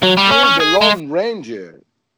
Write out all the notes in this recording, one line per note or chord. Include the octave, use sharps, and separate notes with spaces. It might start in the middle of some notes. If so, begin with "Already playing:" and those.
F#3
G3
C#4
C#4
G#4
G#3